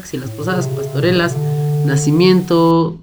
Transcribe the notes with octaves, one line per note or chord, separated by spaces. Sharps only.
A2
A#2
C#3
C3
C#3
C3
A#2
C3
D3